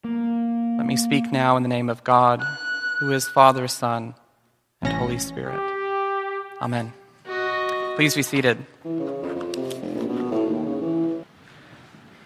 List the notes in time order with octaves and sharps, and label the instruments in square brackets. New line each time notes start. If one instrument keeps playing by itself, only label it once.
[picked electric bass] A#3
[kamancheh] F#6
[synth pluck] A1 C#4 A#6
[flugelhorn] G4
[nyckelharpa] F#4 D#5
[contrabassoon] E3
C#3
F2
F2
C3
F1
A#1
B2
A2
D#2
C#3
E3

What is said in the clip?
Let me speak now in the name of God, who is Father, Son, and Holy Spirit. Amen. Please be seated.